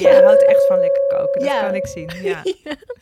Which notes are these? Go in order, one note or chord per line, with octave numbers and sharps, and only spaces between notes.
C5 C#5